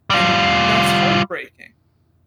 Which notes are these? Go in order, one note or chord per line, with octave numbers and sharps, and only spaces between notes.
G3 F4